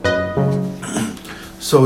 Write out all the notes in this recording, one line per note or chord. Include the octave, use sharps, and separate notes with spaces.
F#2 B4 D#5
C#3 F#3